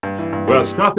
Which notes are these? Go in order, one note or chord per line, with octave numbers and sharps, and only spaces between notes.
G2
E3
G2
G3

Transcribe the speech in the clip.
Well, stop